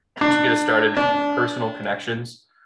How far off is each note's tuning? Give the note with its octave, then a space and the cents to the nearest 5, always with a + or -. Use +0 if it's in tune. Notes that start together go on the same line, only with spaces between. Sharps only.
D4 +25
D4 -25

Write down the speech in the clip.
to get us started personal connections.